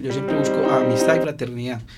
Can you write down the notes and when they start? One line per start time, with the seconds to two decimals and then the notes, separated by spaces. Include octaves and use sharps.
0.10 G3
0.28 C4 D#4
0.46 G3
0.63 C4 D#4
0.81 G3
0.99 C4 D#4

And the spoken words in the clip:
Yo siempre busco amistad y fraternidad.